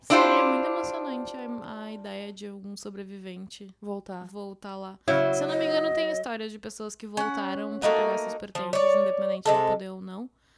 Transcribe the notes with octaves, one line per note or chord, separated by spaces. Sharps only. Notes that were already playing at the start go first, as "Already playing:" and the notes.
D4 E4 F4 G4 C5
C#3 F#3 E4
D#5
C#4 F#5
A3 A#3 D#4 F#4
F3
C#5 D5
C3 G#3 A4